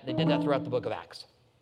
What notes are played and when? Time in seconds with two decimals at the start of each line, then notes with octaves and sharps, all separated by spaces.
0.09 D#4
0.18 E3
0.27 D4